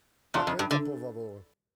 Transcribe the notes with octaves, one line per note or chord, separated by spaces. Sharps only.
E2 D4 F4 A4
F2
G2
D3